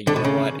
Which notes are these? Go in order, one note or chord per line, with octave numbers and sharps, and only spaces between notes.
D3
B2
C#3